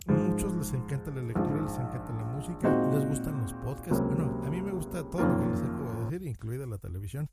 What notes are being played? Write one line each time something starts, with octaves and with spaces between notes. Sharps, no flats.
G#2 F3 G#3
A#1 G#2 F3 G#3
A#2 G#3 C4 D#4 F#4
C#2 C3 F#3 A#3
F#1 F2 D#3 A#3 F4